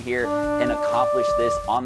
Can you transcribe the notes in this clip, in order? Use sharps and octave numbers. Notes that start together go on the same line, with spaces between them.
D4
D5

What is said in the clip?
here and accomplish this on